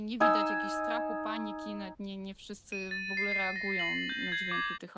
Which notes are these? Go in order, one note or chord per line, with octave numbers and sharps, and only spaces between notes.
D#4 G#5 E6
D#7
A6
C7
C7
A#6
F#7
G6
G#6
D6